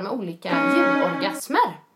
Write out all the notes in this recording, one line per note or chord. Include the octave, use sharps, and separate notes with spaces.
C#4 D#4